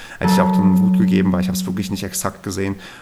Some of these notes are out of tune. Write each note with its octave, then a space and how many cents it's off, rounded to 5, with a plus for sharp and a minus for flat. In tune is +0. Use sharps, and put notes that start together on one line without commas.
F#3 +0 A4 +0 A#5 +45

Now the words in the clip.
hätte ich auch den gut gegeben, weil ich habe es wirklich nicht exakt gesehen